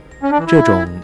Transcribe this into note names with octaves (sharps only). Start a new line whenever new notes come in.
C#4
D4
E3
E4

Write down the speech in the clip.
这种